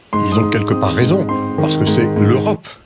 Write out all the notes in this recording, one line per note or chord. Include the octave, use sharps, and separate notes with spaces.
G#2 C6
D#6
G#2
C4 D#6
G#2
C4 C6
D#3
G#2
G#2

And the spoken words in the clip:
ils ont quelque part raison, parce que c'est l'Europe